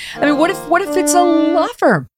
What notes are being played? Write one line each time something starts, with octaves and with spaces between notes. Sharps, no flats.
D#3 F3 A#3
D4